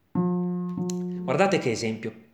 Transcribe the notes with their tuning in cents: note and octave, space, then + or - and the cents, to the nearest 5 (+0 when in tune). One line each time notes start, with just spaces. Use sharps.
F3 +35
F3 +45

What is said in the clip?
Guardate che esempio